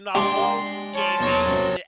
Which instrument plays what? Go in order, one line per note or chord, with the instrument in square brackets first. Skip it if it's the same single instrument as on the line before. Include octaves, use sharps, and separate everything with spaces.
[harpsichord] G#3 D4 [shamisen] G4 [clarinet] C6
[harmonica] F3 A5 [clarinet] C#5
[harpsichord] E2 D#4 C#5 [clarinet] F#3
[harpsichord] F#2 C3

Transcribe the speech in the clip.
novels gaming, de